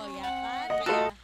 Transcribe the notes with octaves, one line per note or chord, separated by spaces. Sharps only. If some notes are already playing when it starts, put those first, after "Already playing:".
F#5
D#5
A3 F4 F#4 A4